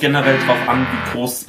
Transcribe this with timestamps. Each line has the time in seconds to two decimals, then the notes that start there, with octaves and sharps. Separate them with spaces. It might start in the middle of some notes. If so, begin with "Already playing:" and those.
0.20 C3 E3 A3 C4 F4
0.66 F2 C3 E3 G3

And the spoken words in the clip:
generell drauf an, wie groß